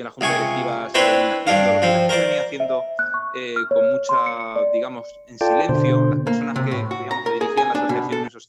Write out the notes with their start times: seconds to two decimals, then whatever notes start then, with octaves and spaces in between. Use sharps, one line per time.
0.21 C#2 C3 G#5 C#6
0.94 C4 D4 E4 B4 C#5 C6
1.47 G2 D4 F5
1.82 F3 C4
2.09 A#4 C5 D5
2.60 E5
2.99 F#6
3.14 C#6
3.56 F6
3.71 C#5
4.09 C6
4.26 C#7
4.56 D5
5.41 F4 A4 D5 G5
5.69 B2 D3 C5
6.27 A#3
6.56 C3
6.71 A2
6.91 F#4
7.11 A#5
7.26 A#4
7.41 G#4
7.57 G#5
7.75 D4
7.89 B2
8.12 A4